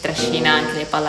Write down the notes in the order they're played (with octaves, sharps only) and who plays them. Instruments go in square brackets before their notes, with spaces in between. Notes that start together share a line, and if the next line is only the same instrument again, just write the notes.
[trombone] B2 [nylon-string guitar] D#3 A#3 [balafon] B3 F4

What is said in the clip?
trascina anche le palle